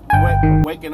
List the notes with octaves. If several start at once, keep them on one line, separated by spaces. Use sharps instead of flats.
G#5
G1 G5
G1
D#3